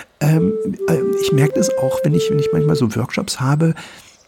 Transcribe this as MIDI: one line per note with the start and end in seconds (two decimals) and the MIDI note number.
0.36 0.65 69
0.79 1.49 67
1.52 2.06 72
2.11 2.78 69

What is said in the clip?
Ähm, äh, ich merke das auch, wenn ich, wenn ich manchmal so Workshops habe,